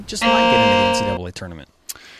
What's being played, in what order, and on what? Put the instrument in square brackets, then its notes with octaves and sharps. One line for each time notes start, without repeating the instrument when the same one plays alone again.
[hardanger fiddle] A#3 C5